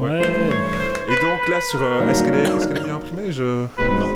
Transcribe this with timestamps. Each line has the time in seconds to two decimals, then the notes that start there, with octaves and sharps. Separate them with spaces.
0.19 G2 E3 A3 C5
0.49 C#5
0.79 C5
1.09 B4
1.39 B4
1.68 A#4
1.99 G2 D#3 F#3 A#3 D4
3.78 B2 G#3 C4 D#4 B4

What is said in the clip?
ouais. Ouais. Et donc là, sur, euh, est-ce qu'elle est, est-ce qu'elle est bien imprimée? Je... Non.